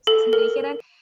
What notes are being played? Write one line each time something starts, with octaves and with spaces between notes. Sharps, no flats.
A4
A#4